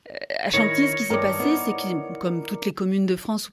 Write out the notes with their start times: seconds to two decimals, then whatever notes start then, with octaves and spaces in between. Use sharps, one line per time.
0.54 D#3 E4 C#5 A#6 C#7
1.10 G2 D#3 D#4 A#4 D5
1.39 B3 D#4 E4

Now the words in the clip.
à Champigny, ce qui s'est passé, c'est que, comme toutes les communes de France ou